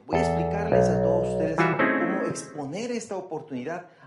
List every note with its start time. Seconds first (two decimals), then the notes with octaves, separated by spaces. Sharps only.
0.13 E2 A4
0.72 B1
1.58 E3 G3 F4 F#4 E5
1.79 A3 C4 C#4 D#4 E4 G#4